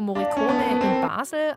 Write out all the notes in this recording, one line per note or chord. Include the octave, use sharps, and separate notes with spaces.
D4 F5
A5
C#4
B3 A5
B3 A#4
A5
C4
A#4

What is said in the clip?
Morricone in Basel